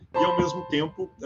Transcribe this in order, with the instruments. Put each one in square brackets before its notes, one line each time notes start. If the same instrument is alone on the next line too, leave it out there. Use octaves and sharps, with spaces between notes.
[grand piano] C5 A5 B5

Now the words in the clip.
e ao mesmo tempo